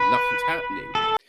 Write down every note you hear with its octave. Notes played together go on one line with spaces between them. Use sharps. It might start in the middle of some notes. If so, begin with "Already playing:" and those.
Already playing: B4
A4